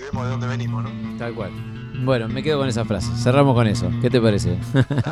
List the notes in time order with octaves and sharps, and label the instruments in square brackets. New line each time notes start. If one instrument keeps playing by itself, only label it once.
[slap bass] A#2 G3
A#2
A#2
A#2
A2 A3
A2
A2
A2
B2
B2
B2
B2
A2 G#3
A2
A2
A2
A#2
A#2
A#2
A#2
A#2 A#3
B3
A#2 A#3
A#2
A#2
A2 B3